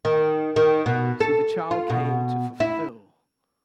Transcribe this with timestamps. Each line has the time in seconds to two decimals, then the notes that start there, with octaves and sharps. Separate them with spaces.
0.05 D#3
0.56 D#3
0.86 B2
1.20 A4
1.71 F4
1.90 B2
2.60 E4